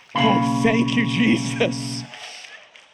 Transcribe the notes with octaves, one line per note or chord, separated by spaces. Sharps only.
B1 C#3 A#3 F5 B5 C6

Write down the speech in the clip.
oh, thank you, Jesus.